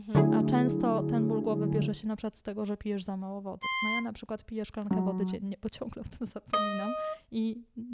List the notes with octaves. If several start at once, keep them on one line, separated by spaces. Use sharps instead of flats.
D3 F#3 A3 E4 G#4
C6
F#3
D#5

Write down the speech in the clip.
A często ten ból głowy bierze się na przykład z tego, że pijesz za mało wody. No ja na przykład piję szklankę wody dziennie, bo ciągle o tym zapominam i